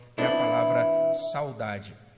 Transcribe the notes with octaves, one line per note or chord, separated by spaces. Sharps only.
E3 B3 C4 D4 E4